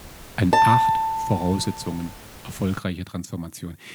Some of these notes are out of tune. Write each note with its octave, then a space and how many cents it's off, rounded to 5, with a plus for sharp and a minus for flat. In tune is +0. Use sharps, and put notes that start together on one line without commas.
A5 +15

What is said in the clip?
An acht Voraussetzungen erfolgreicher Transformation.